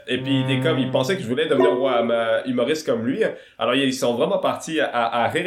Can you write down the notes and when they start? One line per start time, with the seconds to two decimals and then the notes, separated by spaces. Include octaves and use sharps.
0.18 C3
1.57 F#4 G4 E5 B5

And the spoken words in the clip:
Et puis, il était comme, ils pensaient que je voulais devenir roi, humoriste comme lui. Alors, ils sont vraiment partis à, à- à rire.